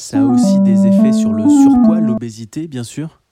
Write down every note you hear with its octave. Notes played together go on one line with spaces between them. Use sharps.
C#4
B3
G3
A3
D4
C#4
B3
A3